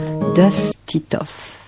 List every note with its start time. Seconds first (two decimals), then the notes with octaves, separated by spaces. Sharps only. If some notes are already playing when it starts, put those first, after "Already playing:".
Already playing: D#3
0.21 G#3 C#5
0.56 G#3 D#5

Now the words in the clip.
Dust It Off.